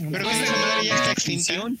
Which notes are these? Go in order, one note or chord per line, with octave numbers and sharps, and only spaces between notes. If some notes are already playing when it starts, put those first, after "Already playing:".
A3 A4
C5 C#5 C#6
B2 C#5 D#5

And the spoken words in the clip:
Pero que esa madre ya está extinta.